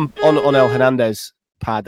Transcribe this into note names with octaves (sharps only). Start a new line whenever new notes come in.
G#4
G#4